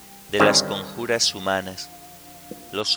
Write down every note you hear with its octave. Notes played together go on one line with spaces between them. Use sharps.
G2 D3 D#3 C4 C#4